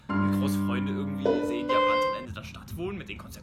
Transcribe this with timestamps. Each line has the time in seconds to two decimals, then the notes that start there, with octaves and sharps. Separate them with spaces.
0.09 G2 C6 F6
1.25 D4 B4
1.69 C5